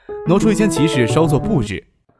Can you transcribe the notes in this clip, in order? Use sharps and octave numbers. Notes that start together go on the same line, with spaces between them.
G#4
A3
E3
E4
A4
D4
B2
D3
G#3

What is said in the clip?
挪出一间棋室稍作布置，